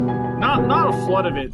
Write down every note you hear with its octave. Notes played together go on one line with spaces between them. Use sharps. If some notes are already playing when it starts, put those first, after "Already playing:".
Already playing: B2 G3 B3
G#5
G#5
G#5
B2 G3 B3 G#5
G#5
G#5
G#5
G#5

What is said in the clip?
not not a flood of it.